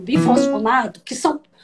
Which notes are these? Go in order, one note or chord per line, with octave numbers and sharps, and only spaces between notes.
E3
B3
C#4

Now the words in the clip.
Bifosfonato, que são